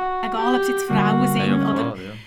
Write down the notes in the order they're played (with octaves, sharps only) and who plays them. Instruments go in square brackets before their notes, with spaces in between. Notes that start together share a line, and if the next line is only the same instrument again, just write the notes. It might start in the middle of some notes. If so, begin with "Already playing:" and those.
Already playing: [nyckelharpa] F#4
G4
[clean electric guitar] D3 G3 A#3 [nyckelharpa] F#4
[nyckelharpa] C#4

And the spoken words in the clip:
egal ob es jetzt Frauen sind Ja, klar, oder ja.